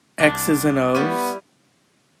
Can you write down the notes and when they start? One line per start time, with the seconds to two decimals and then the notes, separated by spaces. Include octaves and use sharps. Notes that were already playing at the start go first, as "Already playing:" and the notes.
0.20 C2 D4 A5
0.94 G3 B3 E4 G4 C#6 F6 D#7